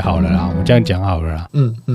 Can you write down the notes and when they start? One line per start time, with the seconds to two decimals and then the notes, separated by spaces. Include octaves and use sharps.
0.04 F#3
0.16 F#3
0.27 F#3
0.39 B3
0.50 E3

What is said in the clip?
好了啦，我们这样讲好了啦，嗯，嗯。